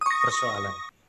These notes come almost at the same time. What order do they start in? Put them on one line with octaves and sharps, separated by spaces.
D#6 C#6 A#6